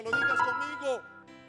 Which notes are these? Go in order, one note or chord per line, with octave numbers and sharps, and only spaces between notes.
F6
G#6
E6
B5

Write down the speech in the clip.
lo digas conmigo.